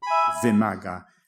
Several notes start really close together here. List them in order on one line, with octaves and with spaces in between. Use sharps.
B5 G#5 E5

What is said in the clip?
wymaga